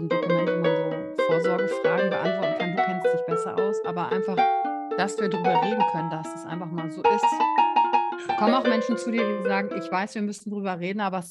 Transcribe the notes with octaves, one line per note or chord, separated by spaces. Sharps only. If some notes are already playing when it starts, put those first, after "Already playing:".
Already playing: G#4
D#4 C5
C#5
C5
D#4
B4 C#5
D#4 B4 C#5
D#4
G4 C5
B4
E4 B4
B4
G4 C5
B4 C#5
G4 C5 D5
C5 D5
F#4 D5 E5
D5 E5
D#4
D#5 F5
F#4 E5 F#5
B4
A4
A4
A4
A4
F#4 F5 G5
D4
A4
A4
A5
B4 F#5 G#5
A#5
G5 A5
B4
G#5 A#5
E4
E4
D#4
D#4
A#4 G#5 A#5
G#5 A#5
D#4
A5 B5
F4 G#5 A#5
G#5 A#5
F4
G#5 A#5
F4
G5 A5
F4
C#5 D#5
B4 C5 D5
F4
G#4 C5 D5
B4
E4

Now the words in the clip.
ein Dokument, wo man so Vorsorgefragen beantworten kann. Du kennst dich besser aus, aber einfach, dass wir darüber reden können, dass es einfach mal so ist. Ja. Kommen auch Menschen zu dir, die sagen, ich weiß, wir müssen drüber reden, aber es